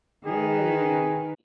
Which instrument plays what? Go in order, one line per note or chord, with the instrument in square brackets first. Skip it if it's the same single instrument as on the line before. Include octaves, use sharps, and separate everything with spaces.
[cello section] D#3 B4 [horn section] G#4